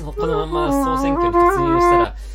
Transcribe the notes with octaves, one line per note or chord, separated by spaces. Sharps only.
G#4
A#4
G#4
F4
C#4
C4
C#4
F4
F4
G4
F4
E4
F4